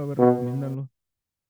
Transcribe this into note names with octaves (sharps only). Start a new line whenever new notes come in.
B2